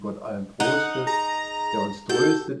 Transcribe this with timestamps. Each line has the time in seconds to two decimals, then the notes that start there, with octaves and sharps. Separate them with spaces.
0.60 D#4 F#5
1.07 G#4 A#5
2.09 F#4 G4 A4 G6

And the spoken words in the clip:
Gott allen Trostes, der uns tröstet